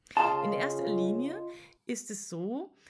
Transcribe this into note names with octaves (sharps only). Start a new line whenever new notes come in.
C#3 F4 D#5 A5 C6